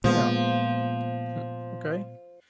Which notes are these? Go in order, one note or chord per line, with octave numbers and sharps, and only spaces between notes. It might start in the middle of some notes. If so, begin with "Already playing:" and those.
A#2 F3 G#3 B3